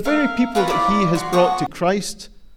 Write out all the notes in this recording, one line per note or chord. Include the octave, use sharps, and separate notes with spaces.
A#4 E5 F5
F4 B4 C#5 A#5
E4 D5
F#4 C6
F#5 A5 C#6 D#6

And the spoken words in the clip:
very people that he has brought to Christ